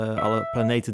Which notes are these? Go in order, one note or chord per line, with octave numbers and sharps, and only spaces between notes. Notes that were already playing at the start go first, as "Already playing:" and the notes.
E5